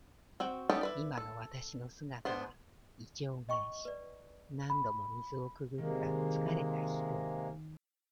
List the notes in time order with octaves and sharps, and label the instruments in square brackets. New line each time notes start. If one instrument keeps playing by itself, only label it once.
[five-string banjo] C4 F#4 G5
B3 C#4 D#4 G4 A4
E4 B4 D5
A4
B3 D4 C5
[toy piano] D#5 G5 C#6
B4 D5
[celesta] B5
[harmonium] C3 G#3 A#3 [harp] D#3